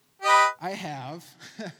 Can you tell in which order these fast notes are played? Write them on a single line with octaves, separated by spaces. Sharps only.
G4 D#5 B4